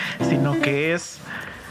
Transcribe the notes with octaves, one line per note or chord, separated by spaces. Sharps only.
C2 C3 E3 F4
E4
D4